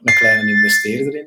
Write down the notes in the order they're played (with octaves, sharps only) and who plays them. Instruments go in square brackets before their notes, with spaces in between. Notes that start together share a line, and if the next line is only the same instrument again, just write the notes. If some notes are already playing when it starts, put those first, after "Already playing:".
[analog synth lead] A6 [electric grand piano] C7